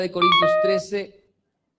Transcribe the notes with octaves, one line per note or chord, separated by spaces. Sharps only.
D6
C#6
D#5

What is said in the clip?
de Corintios 13,